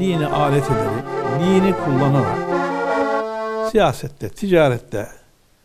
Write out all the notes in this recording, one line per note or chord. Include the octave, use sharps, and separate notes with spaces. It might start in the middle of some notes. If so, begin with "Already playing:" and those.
Already playing: C#3
F4
A3 G4
F4
G4
G4
C#3 A4
G4
F3 G4
A4
G4
A2 G4
A4
F3 F4
G4
F3 G4
A4
G4
C#4 F4
C#5
A#4
A3 A#4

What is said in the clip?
dini alet ederek, dini kullanarak siyasette, ticarette